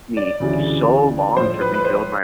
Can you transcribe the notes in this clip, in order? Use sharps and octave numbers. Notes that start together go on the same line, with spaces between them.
D5
D2 C#3 E3 G3
A2 F3 C5
B4
B4
C5